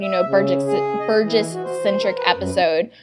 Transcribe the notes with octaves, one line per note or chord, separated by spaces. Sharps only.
E5
C#3
G#4
D#5
E3
F#4
C5
A#4
B4
F#2